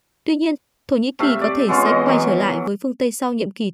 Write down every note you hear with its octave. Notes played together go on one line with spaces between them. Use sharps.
C3 A3 E5 F5
D5
G#3 B3 C#4 F4
E3 C#4 D#5
E3 F#3